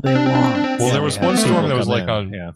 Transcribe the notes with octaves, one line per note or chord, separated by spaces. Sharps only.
C4
D4
C4
D4
C4
D4
C4
C4
B3
A3
G3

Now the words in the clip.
day long. well Yeah, there was had one storm that was like in, on yeah.